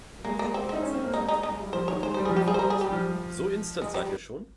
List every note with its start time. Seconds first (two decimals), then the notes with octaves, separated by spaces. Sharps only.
0.25 G#3 A#3
0.39 A#3
0.54 C4
0.69 C4 D#4
0.83 C#4
0.93 C4
1.04 A#3
1.14 G#3 D#4
1.28 D#4
1.43 G#3 D#4
1.59 G3
1.73 F3 C5
1.88 D#3 C#5
2.03 G#3 C5
2.14 G3 C5
2.25 G#4
2.29 F3
2.36 G4
2.42 G3
2.48 G#4
2.54 C5
2.59 A#4
2.70 G#4
2.81 G3 G4
2.92 F3
3.82 G#3
3.94 G3